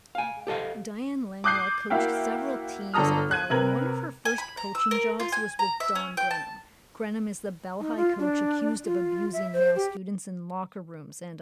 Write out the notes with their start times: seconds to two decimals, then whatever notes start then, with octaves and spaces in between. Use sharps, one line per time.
0.15 F5 G#5
0.47 G4 A4 D#5 F5
1.44 D6 D#6 F#6 G6 C7
1.90 A#3 E4 F#4 E5 F5 G5
2.94 G1 D4 A4 A#5 D#6 F6
3.31 F#6 G#6 D#7
3.50 C3 A#4 B4 G#6 F#7
4.25 G#5
4.38 B5
4.57 A#5
4.75 E6
4.91 A#4
5.20 F4
5.32 G#5
5.59 A#5
5.80 E5
5.95 C#4
6.17 G5
6.31 A5
7.81 D#4
7.97 F4
8.19 D4
8.85 F4
9.33 E5
9.53 C5
9.76 G4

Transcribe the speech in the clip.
English. Diane Langlois coached several teams at Bell, and one of her first coaching jobs was with Don Greenham. Greenham is the Bell High coach accused of abusing male students in locker rooms and